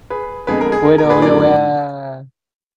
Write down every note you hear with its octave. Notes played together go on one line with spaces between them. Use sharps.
G#4 B4
F2 D3 G#3 B3 G#4 B4
A#4
G#4
A#4
A#4
G#4 B4
F#2 D#3 F#3 A#4 D5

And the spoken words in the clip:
¿O era una El- weá